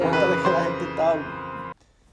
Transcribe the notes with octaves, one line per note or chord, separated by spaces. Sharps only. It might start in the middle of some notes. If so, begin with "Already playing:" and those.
Already playing: F2 C#3 E3 A#4
B4
C5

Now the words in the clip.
cuenta de que la gente estaba,